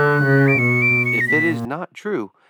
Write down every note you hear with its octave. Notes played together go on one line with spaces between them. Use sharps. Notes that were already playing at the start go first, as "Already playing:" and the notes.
Already playing: D3 F#6
C#3
D7
B2 C#7
D7
C#7
A#6
A#2 B6